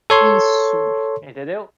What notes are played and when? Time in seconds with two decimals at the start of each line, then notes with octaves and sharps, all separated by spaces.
0.10 A4 C#5 C6